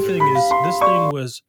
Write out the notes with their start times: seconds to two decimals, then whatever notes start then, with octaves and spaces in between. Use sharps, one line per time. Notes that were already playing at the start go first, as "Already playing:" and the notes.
Already playing: G4
0.20 B5
0.35 F5
0.51 C6
0.81 D5 C#6